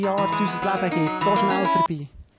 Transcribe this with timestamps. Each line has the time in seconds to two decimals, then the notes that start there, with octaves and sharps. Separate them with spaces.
0.03 G#2
0.18 E3
0.32 G#3
0.47 B3
0.62 F#3
0.77 A#3
0.91 D#4
1.06 F#3
1.21 E3
1.36 A#3
1.50 C#4
1.65 E4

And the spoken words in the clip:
Jahren zu unser Leben geht so schnell vorbei,